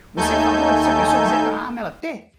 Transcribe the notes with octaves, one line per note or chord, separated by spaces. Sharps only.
D#2 A3 D#4 A4 G#5 G6